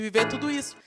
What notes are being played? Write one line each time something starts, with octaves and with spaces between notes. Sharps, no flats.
A2 E3 A3 D4 F4 G#4